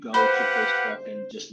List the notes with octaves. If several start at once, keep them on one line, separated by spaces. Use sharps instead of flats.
G4 B4 C5 F5 F#5 B5